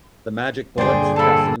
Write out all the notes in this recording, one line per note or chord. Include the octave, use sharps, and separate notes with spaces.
G2 A#2 D3 G#4 C5 D5 G5 C6
E3 A#3 A4 A5 B5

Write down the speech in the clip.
the Magic Bullets, the casting of